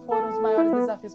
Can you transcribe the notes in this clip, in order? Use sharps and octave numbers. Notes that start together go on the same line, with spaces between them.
A4
E4
B3